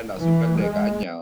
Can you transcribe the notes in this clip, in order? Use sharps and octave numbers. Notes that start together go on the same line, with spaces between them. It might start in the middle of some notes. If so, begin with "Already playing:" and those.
E3
G#3